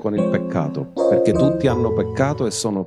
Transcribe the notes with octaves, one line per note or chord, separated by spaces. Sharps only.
F3 G#3 C4 C5 C#5
C#4 F4 A#4 C5 C#5 D#5
D#2 F3 E4 C5 D#5
F2 A2 F#4 A4 B5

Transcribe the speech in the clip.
con il peccato, perché tutti hanno peccato e sono